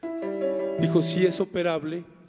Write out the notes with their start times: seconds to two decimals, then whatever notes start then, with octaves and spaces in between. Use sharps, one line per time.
0.03 E4
0.22 G3
0.41 C#4
0.59 G3
0.78 E3 E4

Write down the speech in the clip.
dijo sí es operable